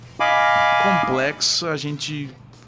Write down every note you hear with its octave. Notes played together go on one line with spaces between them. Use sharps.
D#5 F5 G#5 B5 D6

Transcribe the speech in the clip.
complexo a gente